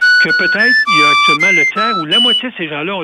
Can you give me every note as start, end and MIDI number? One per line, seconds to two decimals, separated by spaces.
0.01 0.24 90
0.29 0.55 90
0.58 0.85 93
0.86 1.36 86
1.40 1.70 96
1.76 2.01 88
2.12 2.37 102